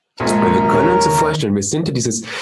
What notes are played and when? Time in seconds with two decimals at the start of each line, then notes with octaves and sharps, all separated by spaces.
0.20 A#1 A#2 F3 G#3 A#4
0.71 D#2 D#3 C#4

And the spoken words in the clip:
Wir können uns so vorstellen, wir sind ja dieses,